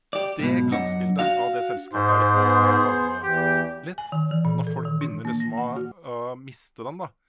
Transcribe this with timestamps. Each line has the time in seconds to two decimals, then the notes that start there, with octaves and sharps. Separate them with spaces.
0.13 G4 D5
0.40 B1 G#2 B2
0.71 F#2 F#3 D4 D#5 F#5
1.19 D4 F#4 F5
1.93 G#2 C5
2.34 B3 G#4
3.22 E2 E3 G4
3.98 G#5
4.12 D#3
4.31 E3
4.45 A#2
4.67 A4
4.85 D#3
5.01 D4
5.25 A#3
5.40 A#6
5.58 F#5
5.76 F#4